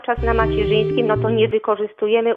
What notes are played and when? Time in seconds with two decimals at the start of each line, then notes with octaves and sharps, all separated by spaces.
0.17 C2 G4
0.42 D#3
0.67 D#3
0.91 D4
1.16 A#2